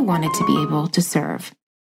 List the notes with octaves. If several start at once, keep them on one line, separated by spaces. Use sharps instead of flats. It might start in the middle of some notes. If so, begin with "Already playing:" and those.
Already playing: F#3
F3 A#5
C6
G#3
C#6
F3 D#6